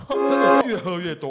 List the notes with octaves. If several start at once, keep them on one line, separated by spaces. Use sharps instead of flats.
C#4 F4 G#4 C5